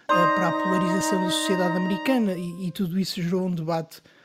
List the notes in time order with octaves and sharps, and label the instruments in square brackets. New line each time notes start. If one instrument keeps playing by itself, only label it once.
[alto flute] D#4 [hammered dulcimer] C5 [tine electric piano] D5 C6 D#6 [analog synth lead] A#5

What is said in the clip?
para a polarização da sociedade americana, e, e tudo isso gerou um debate